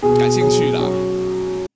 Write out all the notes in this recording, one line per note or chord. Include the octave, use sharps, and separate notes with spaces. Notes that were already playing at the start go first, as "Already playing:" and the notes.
B2 G#4
F#3 G#4
F#2 F#4